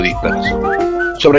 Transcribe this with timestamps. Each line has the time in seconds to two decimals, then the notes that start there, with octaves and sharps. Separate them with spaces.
0.22 D#2 D#3 G3
0.36 F5
0.51 A#4
0.64 G4
0.79 F4